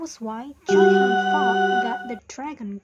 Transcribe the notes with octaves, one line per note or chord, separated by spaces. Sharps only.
G3 F#4 G4 F#5